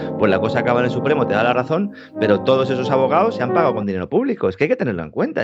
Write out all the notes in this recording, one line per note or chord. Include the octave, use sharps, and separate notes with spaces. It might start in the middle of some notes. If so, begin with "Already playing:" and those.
Already playing: F#2 D#3 A3 C4
C#4
G#2 F#3 C4 D#4
A4
F#4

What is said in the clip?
pues la cosa acaba en el Supremo, te da la razón, pero todos esos abogados se han pagado con dinero público es que hay que tenerlo en cuenta.